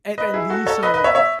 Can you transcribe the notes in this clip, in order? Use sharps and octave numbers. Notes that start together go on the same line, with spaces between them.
B4 D#5
E4 G#4
F#4 A4
A4 C#5
B4 D#5
B4 D#5
C#5 E5
C#5 E5